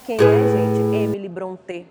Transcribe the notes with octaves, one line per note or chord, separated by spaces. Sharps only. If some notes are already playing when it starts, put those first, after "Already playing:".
A2 G#4 B4